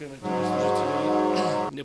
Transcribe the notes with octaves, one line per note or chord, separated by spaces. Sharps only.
G#2 F#3